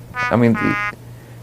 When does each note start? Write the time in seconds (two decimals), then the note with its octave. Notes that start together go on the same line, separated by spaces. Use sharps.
0.16 B3
0.55 G#3